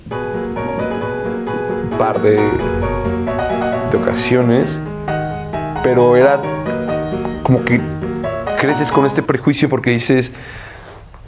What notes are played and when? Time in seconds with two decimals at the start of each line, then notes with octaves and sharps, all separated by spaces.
0.11 B2 G#4 B4
0.34 F#3 A#3
0.56 B2 A#4 C#5
0.68 A#4 C#5
0.79 F#3 B4 D#5
0.83 A#3
0.90 G#4 B4
1.01 B2 G#4 B4
1.24 F#3 A#3
1.47 B2 G#4 B4
1.69 F#3 A#3
1.91 B2 E4 G#4
2.14 F#3 A#3 F#4
2.37 B2 F#4 A#4
2.59 F#3 A#3 G#4 B4
2.81 B2 A#4 C#5
3.05 F#3 A#3
3.27 B2 C#5 E5
3.39 D#5 F#5
3.49 F#3 A#3 E5 G#5
3.61 D#5 F#5
3.72 B2 C#5 E5
3.95 F#3 A#3
4.17 B2
4.40 F#3 A#3
4.63 D#3
4.86 G#3
5.08 D#3 D#5 F#5
5.31 G#3
5.53 D#3 E5 G#5
5.75 G#3 F#5 A#5
5.98 D#3 G#5 B5
6.20 G#3 F#5 A#5
6.43 D#3 A#4 C#5
6.65 F#3 A#3 B4 D#5
6.88 D#3 D#5 F#5
7.11 F#3 A#3
7.34 D#3
7.57 F#3 A#3
7.78 D#3
8.02 F#3 A#3
8.24 A#2 C#5 E5
8.46 G#3 D#5 F#5
8.68 A#2 F#5 A#5
8.91 G#3 G#5 B5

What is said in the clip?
un par de, de ocasiones, pero era como que creces con este prejuicio porque dices,